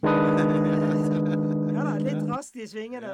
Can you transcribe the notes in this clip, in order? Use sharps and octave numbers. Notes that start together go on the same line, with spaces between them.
D#3 G#3 D4 B4 D#6